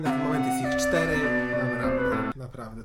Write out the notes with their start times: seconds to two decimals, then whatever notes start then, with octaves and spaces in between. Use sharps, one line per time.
0.05 C3 F#5
0.10 E5
0.34 F#5
0.64 D5
0.94 D5
1.14 C3
1.23 B2
1.53 B2
1.83 C3 C5
1.97 B4
2.12 A2 A4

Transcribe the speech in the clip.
Na ten moment jest ich cztery. Naprawdę, naprawdę.